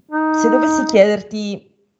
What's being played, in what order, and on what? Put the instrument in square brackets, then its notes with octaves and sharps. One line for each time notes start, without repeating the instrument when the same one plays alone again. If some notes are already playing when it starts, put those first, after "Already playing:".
[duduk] D#4